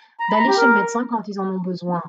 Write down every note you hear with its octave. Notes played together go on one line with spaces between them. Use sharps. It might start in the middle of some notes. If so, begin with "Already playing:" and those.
A#5
B5
A#5
G4
A#4